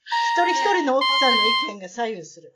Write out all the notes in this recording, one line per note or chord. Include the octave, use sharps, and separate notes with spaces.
A#5
C6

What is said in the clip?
人一人のオフィサーの意見が左右する。